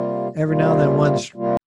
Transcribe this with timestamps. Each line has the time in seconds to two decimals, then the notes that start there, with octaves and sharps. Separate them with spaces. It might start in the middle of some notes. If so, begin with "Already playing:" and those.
Already playing: C3 G3 A#3 F4
0.46 C3 G3 A#3 F4
1.36 C3 G3 A#3 F4